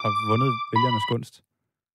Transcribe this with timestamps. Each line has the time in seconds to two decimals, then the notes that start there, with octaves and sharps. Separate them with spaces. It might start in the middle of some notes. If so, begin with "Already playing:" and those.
Already playing: D6
0.76 B5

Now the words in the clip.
har vundet vælgernes gunst?